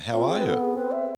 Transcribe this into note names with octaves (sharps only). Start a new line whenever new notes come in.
C4 F4
G#4
B4
B3 A4
G#4
C4 B4
E5